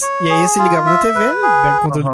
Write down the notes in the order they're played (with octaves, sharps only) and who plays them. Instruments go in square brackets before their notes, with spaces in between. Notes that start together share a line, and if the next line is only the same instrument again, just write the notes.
[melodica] C#5
G#4
F4
E5
B4
G#4